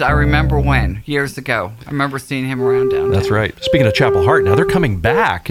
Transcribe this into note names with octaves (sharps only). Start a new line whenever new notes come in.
C2
G4
C5
G4
A#4